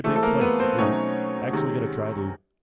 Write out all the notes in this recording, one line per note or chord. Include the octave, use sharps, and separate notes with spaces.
E3 G#3 A3 C4 A4
A4
A#3 A#4
B3 B4
C4 C5
B2 F#3 A3 C4 C#4 D#4 C#5
C3 D#3 G#3